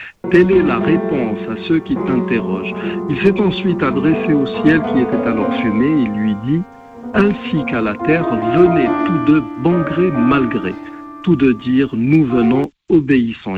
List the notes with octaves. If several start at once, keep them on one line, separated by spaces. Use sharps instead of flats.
F#3
F3 G3
G3 A3
F#3 G#3
G3 A3
G#3
F3 G3
G3
F#3
F3 G3
G3 A3
A3 B3
G#3 A#3
A3
A#3
A3 B3
B3 C#4
A#3 C4
A#3
B3
A#3 C4
B3
A#3 C4
F4
E4
D#4 F4
F4
E4
D#4 F4
D4 E4
C#4 D#4
D4 E4
F4
F#4